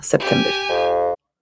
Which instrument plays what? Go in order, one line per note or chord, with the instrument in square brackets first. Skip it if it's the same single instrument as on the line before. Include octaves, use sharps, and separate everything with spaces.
[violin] G4 G#5
[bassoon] F2